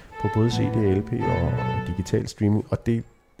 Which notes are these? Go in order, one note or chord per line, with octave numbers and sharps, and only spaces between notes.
A4
A2 E3 B3
B2 F#3 B3 A4
A4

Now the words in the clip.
på både CD, LP og, og digital streaming, og det